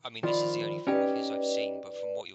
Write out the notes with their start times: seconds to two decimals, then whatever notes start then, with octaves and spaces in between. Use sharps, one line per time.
0.23 D#3 F3 F4 D5 B5
0.87 C#4 D#4 G4 B4 D5